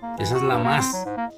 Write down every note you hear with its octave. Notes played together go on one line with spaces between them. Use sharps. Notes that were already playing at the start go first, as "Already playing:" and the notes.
A#3
E3
F#4
G2
A#3
C4
F#3
G#2
A#3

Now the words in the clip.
esa es la más